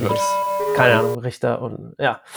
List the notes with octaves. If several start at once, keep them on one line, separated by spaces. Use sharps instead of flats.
D5 B5
D5
D5
G#4
D5
G#4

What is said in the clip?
Gehört. Keine. Ahnung, Richter und ja,